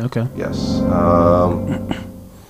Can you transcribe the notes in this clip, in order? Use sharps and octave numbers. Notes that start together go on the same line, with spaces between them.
F#1 C#2 G2 C4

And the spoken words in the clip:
Okay. yes. Um,